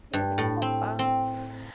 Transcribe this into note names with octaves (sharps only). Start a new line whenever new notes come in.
G2
A2
C4
C4